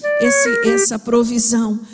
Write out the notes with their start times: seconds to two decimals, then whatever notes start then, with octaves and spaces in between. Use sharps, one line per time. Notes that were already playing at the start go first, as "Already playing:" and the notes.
0.03 D5
0.24 C#5
0.45 A#4
0.65 G4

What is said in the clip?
esse, essa provisão,